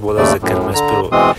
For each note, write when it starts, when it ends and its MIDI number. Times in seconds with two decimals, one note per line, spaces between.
0.17 0.33 39
0.17 0.33 49
0.17 0.33 57
0.17 0.33 74
0.42 0.70 42
0.42 0.70 45
0.74 1.00 50
0.74 1.00 82
1.12 1.31 47
1.12 1.31 52
1.12 1.31 56
1.12 1.31 60
1.12 1.31 84
1.12 1.31 87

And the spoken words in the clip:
bodas de kermés, pero,